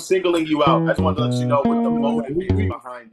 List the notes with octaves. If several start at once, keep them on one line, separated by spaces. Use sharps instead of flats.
E3
F#2
B2
A#3
F#2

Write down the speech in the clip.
singling you out. I just wanted to let you know what the No, no, motive we- is we- behind